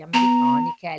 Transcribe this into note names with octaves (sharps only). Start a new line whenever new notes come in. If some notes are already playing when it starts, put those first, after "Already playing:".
B3 A#5